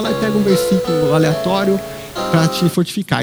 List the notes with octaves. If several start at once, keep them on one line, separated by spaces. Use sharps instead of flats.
C#2 C#4
F4 A4 B4
B3 A4
C#3 A3
G3 C4 D#4 F4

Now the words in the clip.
lá e pega um versículo aleatório para te fortificar.